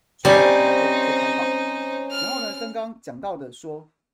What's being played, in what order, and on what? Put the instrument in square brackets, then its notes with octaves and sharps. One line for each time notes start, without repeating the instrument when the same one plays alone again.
[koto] G3 [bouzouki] C4 C#4 [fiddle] D#4 C5
[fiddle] F6